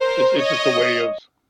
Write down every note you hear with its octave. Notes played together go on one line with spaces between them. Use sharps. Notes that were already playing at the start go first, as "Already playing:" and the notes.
Already playing: A#4 C5
C#5 D#5